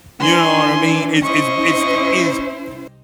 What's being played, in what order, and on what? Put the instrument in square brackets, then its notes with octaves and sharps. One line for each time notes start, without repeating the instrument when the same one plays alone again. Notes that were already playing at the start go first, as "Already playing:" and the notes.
[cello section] E3 D4 [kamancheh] G#5 C6
[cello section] C#4 E4 C5 [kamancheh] D#5 C#6